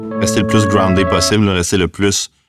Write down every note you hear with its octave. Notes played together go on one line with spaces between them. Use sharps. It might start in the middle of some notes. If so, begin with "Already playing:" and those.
Already playing: A2 A3 E4 A4
A2 C#5
C#4 C#5
E2 E5
C#5
E5